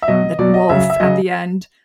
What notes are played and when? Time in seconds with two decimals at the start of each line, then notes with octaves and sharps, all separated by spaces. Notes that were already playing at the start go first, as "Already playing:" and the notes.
0.02 E5
0.08 B2 F#3 D#5
0.39 B2 F#3 D5
0.54 D#5
0.69 C#3 F#3 E5
0.90 E5
1.00 C#3 F#3 D#5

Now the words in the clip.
and the wolf at the end.